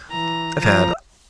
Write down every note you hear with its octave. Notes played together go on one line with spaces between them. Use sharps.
E3 A#5
F3 A#5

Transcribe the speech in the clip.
I've had